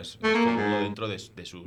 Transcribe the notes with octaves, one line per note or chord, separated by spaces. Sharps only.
A3
A#3
A#2
G#2